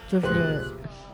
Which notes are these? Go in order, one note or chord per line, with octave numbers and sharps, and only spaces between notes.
C#2 A#2 G4 G#4 B4 C5 C6 F#6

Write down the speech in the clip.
就是，